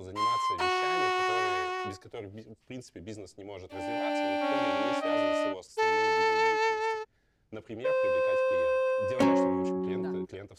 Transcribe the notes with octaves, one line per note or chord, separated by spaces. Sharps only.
C6
F#4
D4 G5
C#4
D4 D#5
A4
C5
F#3 C#4